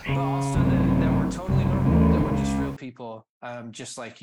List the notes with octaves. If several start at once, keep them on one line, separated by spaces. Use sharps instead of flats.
C#3
G#1 F#2 C3
F#1 C2
D#2 E3 A3 C#4
G#1 D3 D#3 D4
C#2 C#3